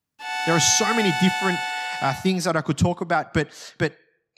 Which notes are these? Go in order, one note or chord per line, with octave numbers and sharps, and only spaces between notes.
F#5 A5